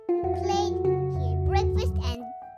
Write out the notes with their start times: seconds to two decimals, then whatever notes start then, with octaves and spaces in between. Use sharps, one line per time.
0.09 F4
0.23 F2 F#4
0.34 F4
0.43 F#4
0.53 F#3
0.84 C#3 F#4
1.15 F2
1.45 D#2
1.76 F#3